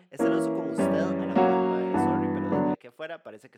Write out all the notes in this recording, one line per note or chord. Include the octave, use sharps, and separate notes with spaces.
E3 A#3 C#4 E4 A#4
F#2 E3 G3 C#4 G4
F#3 A#3 C#4 F#4
G2 E3 B3 F#4
D3 F#3 B3 D4